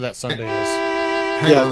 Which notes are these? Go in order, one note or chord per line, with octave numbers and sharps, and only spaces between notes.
E4 G4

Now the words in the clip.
that Sunday is. Hang Yeah. on